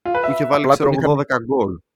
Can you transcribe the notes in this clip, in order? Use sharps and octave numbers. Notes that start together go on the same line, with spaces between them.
F4
B4
E5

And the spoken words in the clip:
που είχε βάλει, ξέρω, 12 γκολ.